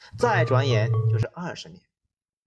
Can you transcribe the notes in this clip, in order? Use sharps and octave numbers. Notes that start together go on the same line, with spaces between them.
B2
A#2
A#2
A2
A2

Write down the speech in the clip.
再转眼就是二十年。